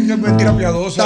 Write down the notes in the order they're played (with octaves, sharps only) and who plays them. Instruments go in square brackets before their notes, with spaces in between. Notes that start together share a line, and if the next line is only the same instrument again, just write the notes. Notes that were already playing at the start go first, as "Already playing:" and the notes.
Already playing: [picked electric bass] A3 C4
[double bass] A2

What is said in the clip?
Mentira piadosa.